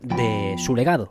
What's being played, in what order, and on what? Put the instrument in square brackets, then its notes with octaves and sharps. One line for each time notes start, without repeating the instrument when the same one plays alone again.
[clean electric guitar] E2 F3 G5 B5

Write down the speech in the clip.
de su legado.